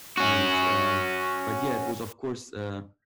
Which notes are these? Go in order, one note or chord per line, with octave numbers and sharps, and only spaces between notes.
C#4 F#4